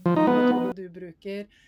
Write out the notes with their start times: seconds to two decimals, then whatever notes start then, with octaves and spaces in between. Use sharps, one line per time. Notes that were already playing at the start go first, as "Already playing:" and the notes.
0.06 F3
0.16 D#4
0.27 B3